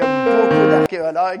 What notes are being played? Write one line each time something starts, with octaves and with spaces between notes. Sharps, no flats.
C4
A#3
D#3